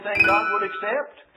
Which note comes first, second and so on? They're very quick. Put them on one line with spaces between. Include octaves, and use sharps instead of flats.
D7 D#7 F#6 E6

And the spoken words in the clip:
thing God would accept.